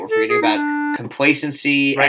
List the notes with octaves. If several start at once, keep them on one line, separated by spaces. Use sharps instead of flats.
A4
G#4
D#4
D4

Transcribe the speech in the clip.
We're forgetting about complacency, Right.